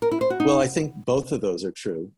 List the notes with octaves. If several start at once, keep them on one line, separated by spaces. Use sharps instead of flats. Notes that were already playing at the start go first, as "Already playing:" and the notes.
A#4
E4
C5
F#4
D#4